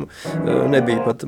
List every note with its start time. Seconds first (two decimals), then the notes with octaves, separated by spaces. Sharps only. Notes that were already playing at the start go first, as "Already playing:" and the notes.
0.25 D#3 E3 F#3 C#4
0.49 E4 F4 G4 G#4 D5
0.72 A#3 B3 G5
0.89 A#4 C5 F5 G#5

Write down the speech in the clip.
uh, nebija pat